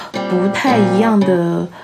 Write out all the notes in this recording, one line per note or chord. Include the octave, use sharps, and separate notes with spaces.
A#2 G3 C4
A#2 G3 C4
C#3